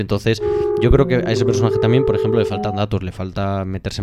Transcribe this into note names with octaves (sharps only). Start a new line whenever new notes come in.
F4 F#4 G#4
F3
B2 G4
A4
G#3 F#5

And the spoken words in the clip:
Entonces, yo creo que a ese personaje también, por ejemplo, le faltan datos, le falta meterse